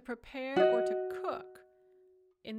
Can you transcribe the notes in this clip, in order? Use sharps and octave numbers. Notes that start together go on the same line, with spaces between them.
F#4 D#5